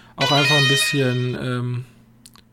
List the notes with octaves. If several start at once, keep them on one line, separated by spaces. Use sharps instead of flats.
B4
B5
F4
D#5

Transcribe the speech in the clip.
auch einfach ein bisschen ähm,